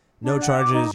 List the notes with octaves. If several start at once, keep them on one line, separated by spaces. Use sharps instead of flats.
D4
F#5
D6
D#4